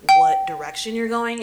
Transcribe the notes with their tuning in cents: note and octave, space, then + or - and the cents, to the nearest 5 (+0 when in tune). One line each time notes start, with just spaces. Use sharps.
G5 -20